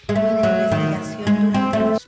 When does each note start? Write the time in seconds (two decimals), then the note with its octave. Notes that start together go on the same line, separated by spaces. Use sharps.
0.09 G#3
0.15 A3
0.43 F#3
0.72 D#3
1.27 G#3
1.54 C4
1.73 A3